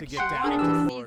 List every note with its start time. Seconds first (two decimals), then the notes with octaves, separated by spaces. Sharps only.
0.17 F#5 G5 C6
0.44 D4 G#4 A#4
0.59 E3 G4 E6